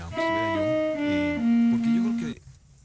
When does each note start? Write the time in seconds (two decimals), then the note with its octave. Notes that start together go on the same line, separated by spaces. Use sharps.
0.14 E4
0.55 D#4
0.98 D4
1.40 A#3
1.83 A#3